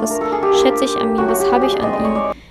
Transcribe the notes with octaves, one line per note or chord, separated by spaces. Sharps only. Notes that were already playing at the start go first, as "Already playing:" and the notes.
Already playing: A3 D4 F4
A#4
A4
G#4
G4
A#3 D4 F4
F#3 A3 C#4 F#4
F#4
G4
G4
G#4
D5
G#3 C4 D#4 D#5
D5
C#5
D5